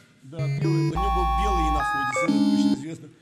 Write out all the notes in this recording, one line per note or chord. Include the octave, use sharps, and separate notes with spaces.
C#3
D3 E4
A1 G5 C#6
G#5 D#6 G#6
C5 D6 C#7
G#3 C#4 D4